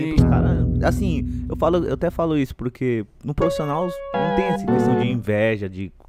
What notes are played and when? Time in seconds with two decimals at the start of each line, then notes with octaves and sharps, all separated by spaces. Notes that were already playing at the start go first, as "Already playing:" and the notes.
0.17 A#1 E2 B2
3.42 C#5
4.14 G3 B4 F5 G#5
4.68 A#2 B3 F#4 A4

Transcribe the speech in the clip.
Sim. Os caras, assim, eu falo, eu até falo isso, porque no profissional não tem essa questão de inveja, de